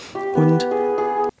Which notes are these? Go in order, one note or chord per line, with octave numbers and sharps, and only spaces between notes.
G4
B3
G#4
G#4